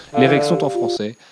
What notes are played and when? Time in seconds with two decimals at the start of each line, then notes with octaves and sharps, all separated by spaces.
0.14 D3 F5
0.26 E3
0.34 D3 D5
0.54 G4
0.74 F4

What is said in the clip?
Les règles sont en français.